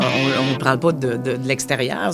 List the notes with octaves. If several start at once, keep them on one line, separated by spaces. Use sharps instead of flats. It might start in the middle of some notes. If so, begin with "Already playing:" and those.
B2
C3 F3
D3
A3
D4
E3
C3
B3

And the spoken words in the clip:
on ne parle pas de, de- de l'extérieur.